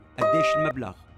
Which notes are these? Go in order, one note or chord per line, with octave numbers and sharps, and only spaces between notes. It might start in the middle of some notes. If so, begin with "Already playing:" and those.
D#5